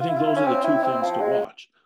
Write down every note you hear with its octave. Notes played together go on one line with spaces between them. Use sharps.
F4
E4
F4
E4
C#4
C4
E4
C4
F3
G#3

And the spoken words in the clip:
think those are the two things to watch: